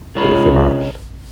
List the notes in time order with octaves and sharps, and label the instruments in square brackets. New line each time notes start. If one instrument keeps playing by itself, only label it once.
[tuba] C#2 [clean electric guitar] C3 C#5 B5